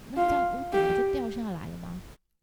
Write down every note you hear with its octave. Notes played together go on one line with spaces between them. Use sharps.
F4
G4